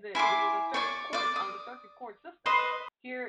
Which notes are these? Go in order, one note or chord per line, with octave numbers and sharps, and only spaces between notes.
E4 G#5 C6 D6
C#5 D5 C#6
D5 D6
D#6
B4 C5 D#5 C6